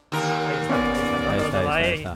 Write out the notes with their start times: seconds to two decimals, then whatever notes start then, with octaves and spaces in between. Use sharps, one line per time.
0.12 D#2 A#4
0.69 B3 C#4 D5